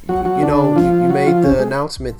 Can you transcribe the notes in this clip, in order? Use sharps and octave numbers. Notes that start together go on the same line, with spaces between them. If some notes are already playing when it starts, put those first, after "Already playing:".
F#3 F#4
F#3 F#4
D3 D4
F3 F4
F#3 F#4
F3 F4
C#3 C#4
G#3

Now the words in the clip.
you, you know, you, you made the announcement